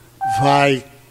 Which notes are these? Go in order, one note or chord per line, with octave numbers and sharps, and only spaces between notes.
G5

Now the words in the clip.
vai